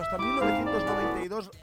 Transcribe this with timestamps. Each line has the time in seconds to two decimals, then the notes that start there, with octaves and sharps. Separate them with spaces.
0.01 E5
0.19 E4 G4 D6
0.41 G#2 C4 F5
0.67 D5
0.86 C#4 F#4 A4
1.01 A2 B3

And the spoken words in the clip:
hasta 1992